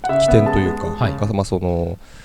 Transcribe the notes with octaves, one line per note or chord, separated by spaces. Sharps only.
F#5
C#3 E5
B3
G#3 A5
G#3
G#3
C#3